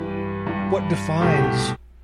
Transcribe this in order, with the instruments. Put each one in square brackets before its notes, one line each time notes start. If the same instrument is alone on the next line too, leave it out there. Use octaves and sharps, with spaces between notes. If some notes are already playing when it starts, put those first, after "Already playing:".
Already playing: [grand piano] G2 E3 G3 B4
G2 E3 G3
C2 B2 A3 G4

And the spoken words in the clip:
what defines